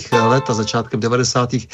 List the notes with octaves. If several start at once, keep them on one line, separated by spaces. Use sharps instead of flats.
A4 C5 A5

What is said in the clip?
let a začátkem 90.